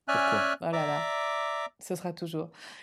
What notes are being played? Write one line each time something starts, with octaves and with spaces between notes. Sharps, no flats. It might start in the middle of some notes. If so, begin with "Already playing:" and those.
C#4 D5 E5 G#5 F6 F#6
D5 E5 A#5 D6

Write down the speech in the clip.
Pourquoi? Oh là là, ce sera toujours.